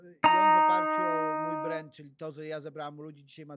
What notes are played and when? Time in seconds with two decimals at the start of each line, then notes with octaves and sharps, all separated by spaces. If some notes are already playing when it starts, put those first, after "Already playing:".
0.24 D#4 A#5